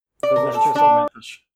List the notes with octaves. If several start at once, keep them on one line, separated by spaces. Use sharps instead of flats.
D5
A#4
A4
D4